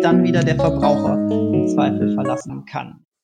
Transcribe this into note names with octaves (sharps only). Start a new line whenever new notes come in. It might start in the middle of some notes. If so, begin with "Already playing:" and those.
Already playing: F#3 E4 E5
B2
C#2
C#4
G#2 D#4 D#5
G#2
A3
F#3
G#2
G#2
C#5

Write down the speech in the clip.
dann wieder der Verbraucher im Zweifel verlassen kann.